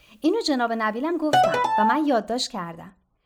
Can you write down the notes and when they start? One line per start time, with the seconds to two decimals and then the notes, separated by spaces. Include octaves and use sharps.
1.33 F#5
1.44 E5
1.54 B4
1.64 A5